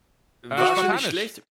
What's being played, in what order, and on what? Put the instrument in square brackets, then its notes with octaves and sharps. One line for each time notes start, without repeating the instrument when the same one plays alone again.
[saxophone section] F#4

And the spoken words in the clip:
War schon nicht schlecht.